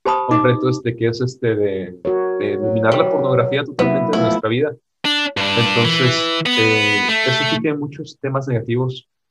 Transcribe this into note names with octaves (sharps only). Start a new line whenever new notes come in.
G4 C5 A5 B5 D#6
D#4 D#5 D6
F#4 A#4 C#5
F#3
G3
F#3 A#3 B3 E4
F3 A3 B3 E4
D4
G2 D4
E3
B3
A3